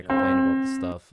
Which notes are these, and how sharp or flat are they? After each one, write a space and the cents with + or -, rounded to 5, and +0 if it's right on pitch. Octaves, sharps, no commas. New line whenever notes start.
C4 +30